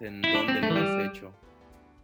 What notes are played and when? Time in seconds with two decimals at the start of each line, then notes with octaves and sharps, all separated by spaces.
0.24 E4
0.35 D4
0.48 C4
0.63 A3
0.70 E3
0.76 G3